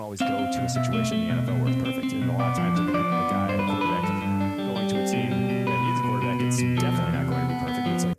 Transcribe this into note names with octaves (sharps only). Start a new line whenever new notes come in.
C4 F5
C4
B2
B2 E5
A3
A3
B2
B2
C4
C4
C4
B2
B3 D5
F3
D4
C5
F3 D5
B3
G2
G2 C5
B4
D4 A4
F3 B4
G2 A4
G2
D4
G3
G3
C4
B2
G3
B2
B2 B4
B2
B2
B2
B2
B2
F3 A4
E2
C3
B3
B3
B3
F3